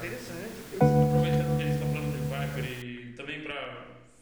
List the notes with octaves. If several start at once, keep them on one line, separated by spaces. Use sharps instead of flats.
D2 D3 A3 B4 F#5